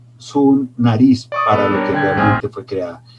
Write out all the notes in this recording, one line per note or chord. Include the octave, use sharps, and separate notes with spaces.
D5 C#6 D#6
B3 A4 B4
G3 D4 A#4 C#5
D3 G5 G#6
A1 C4 G#4 G#5 F6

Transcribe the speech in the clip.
su nariz para lo que realmente fue creada.